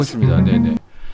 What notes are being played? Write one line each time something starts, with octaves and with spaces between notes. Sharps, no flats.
F2 C3
F#3 G#3
G#3 A#3